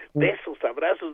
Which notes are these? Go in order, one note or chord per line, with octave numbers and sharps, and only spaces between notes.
D3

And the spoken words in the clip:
besos, abrazos.